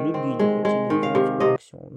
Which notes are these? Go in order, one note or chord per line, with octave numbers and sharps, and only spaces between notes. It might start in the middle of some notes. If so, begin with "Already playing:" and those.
Already playing: D#3 G#3 G5
C4
G#3
G#3
D#3
F5
C3
C3 D#5